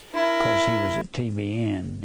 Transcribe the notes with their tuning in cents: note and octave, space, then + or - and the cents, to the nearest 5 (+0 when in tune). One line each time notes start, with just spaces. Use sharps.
E4 +20 A#4 +0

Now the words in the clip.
because he was at TBN.